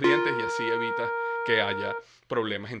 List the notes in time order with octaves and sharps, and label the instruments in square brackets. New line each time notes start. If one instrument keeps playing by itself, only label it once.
[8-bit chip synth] F4 [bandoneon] A#4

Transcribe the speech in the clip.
dientes y así evitas que haya problemas en